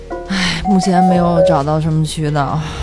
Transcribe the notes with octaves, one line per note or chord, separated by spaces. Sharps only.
F4 C5 F5
F#5
G#5
F5
F#5
F#4 A#4 C#5 D#5
D#5
C#5
D#5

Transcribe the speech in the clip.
唉目前没有找到什么渠道。